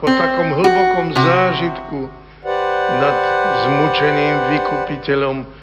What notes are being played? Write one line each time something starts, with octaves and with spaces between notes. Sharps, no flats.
C4
F#4
C3 F#4
G4 B4 C5 D5 F#5